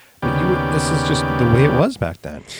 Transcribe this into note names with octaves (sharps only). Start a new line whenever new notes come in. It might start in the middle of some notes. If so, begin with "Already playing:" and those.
D#2 C#3 B3 G4 D5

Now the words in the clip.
But you, this is just the way it was back then.